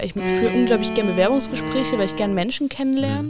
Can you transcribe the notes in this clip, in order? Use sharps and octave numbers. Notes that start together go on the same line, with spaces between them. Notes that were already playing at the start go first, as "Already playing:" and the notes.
F#3
A3
D#3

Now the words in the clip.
Ich führe unglaublich gerne Bewerbungsgespräche, weil ich gerne Menschen kennenlerne.